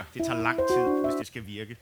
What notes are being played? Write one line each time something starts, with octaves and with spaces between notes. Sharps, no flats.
E4
E4
C5
F#4
D4
E5